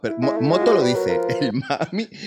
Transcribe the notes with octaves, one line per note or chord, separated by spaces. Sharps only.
E4
G#3 E4
A3 E4
G#3 F4
F#4
G#3 C5
G3 B4
F#3 A#4
F3 A#4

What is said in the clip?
Pero Mo- Moto lo dice, el mami,